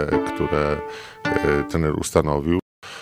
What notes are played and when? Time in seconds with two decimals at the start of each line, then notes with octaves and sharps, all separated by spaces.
0.12 C#4 D4 E4 A4
1.25 D4 G4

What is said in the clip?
które e, trener ustanowił.